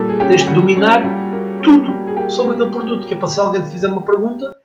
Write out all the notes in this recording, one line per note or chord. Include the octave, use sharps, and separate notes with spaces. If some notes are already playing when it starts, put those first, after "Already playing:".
Already playing: A#2 G3 A4
G#4
C#4 G4
G4
G3 F#4
C#4
G3
A#3
C#4
G3
G#4
A#3 G4
A#3